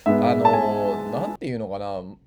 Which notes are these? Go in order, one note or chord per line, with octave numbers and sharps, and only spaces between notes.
G#2 G#3 B3 E5
A5
G#5